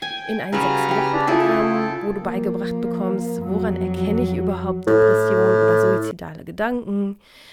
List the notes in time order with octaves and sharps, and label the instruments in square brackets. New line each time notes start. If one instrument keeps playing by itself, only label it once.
[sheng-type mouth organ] G5 [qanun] G#5
[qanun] C#3 F#3 G3 [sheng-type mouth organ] B4 A#5 F6
[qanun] C#3 G4
[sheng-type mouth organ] D4 D5
[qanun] E4 G#4 [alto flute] F4 [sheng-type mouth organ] A4 G5 A5
[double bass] F3 A#3
F2 F#3
[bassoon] A2